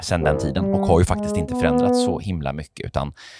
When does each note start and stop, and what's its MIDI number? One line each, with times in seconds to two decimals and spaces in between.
0.19 0.47 36
0.57 0.93 55
1.11 1.39 56
1.50 2.18 59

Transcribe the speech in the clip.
sedan den tiden och har ju faktiskt inte förändrats så himla mycket, utan